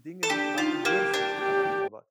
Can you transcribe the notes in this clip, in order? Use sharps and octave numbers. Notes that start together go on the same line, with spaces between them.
A4
D4 G4
D#4 F4
A#3 G4
D4
G4